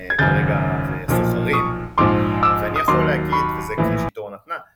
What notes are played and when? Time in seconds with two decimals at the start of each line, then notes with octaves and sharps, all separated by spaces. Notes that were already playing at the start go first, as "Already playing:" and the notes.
0.10 G#6
0.19 G#1 F#2 C#3 G6 A6
1.08 B1 A#2 F3
1.53 C#6 D#6
1.98 A#1 G#2 F3 C6 D6
2.43 D6 E6
2.76 D#6
2.88 D#2 D#3 F#3 C6 D6
3.32 B5 C#6
3.78 A#1 A2 E3